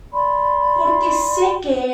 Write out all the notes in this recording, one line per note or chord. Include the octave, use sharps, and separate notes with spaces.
D5 B5 C6